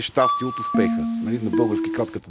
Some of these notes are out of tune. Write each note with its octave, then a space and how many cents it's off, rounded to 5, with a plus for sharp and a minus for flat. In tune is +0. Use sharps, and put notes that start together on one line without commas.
D6 -30
A#3 -25
E4 -15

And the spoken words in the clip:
щастие от успеха. Нали, на български кратката,